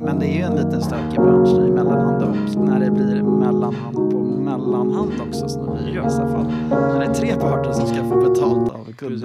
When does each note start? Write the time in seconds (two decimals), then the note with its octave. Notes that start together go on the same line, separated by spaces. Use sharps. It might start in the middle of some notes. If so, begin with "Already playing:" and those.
Already playing: F#2 D#3 A#3
0.13 F#2
0.48 D#3 A#3
0.82 D#2
1.17 C#3 F#3 A#3 C#4
1.51 D#2
1.86 C#3 F#3 A#3 C#4
2.20 G#2
2.56 D#3 G#3 F#4
2.90 G#2
3.24 D#3 G#3 F#4
3.59 C#3
3.94 G#3 D#4 F#4
4.29 C#3
4.63 G#3 D#4 F#4
4.98 D#2
5.33 C#3 A#3
5.67 D#2
6.02 C#3 A#3
6.37 D#2
6.71 C#3 A#3 C#4
7.06 D#2
7.41 C#3 A#3 C#4
7.75 A#2
8.10 A#3 F#4
8.44 A#2